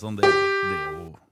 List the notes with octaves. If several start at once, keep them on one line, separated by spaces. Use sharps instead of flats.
G4